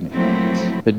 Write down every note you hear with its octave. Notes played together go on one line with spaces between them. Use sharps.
F3 F#3 A3 A#3 C4 E4